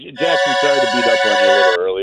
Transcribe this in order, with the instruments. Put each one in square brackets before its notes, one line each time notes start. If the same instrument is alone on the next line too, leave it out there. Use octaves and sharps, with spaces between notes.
[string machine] C#5 F#5 B5 F#6 G#6 A6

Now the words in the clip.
Jackson, sorry to beat up on you a little early.